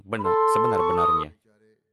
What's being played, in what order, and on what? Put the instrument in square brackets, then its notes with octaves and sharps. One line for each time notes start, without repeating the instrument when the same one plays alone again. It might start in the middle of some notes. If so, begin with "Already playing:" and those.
[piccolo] B5
[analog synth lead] A4 [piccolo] C6
[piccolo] C#6
D#6